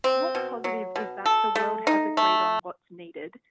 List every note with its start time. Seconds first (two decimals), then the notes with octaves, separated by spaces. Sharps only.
0.04 C4
0.35 B2
0.64 F#3
0.96 B2
1.26 A4
1.56 A3
1.87 D#4
2.17 A3